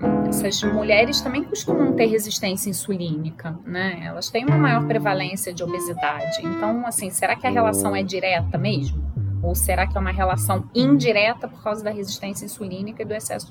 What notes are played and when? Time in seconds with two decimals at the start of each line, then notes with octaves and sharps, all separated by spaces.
0.02 C#2 D3 E3 G#3 B3
0.63 D2 G#6
1.67 D#3 E3 F#3 B3 C#4 E4
4.47 D3 F4
5.66 F4
5.96 F#5
6.18 E5
6.42 E4
7.45 G2
8.39 F2
8.54 C3
8.87 C#2
9.17 G2
9.43 D2
10.32 G#2
10.79 D3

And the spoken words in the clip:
essas mulheres também costumam ter resistência insulínica, né? Elas têm uma maior prevalência de obesidade. Então, assim, será que a relação é direta mesmo? Ou será que é uma relação indireta por causa da resistência insulínica e do excesso